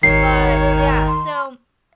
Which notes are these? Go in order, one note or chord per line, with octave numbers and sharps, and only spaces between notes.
G#1 D#2 D#3 C#5 C7
C6